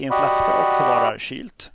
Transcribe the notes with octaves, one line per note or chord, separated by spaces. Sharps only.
F#4 G4 D5 D#5 F#5 B5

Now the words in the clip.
i en flaska och förvarar kylt,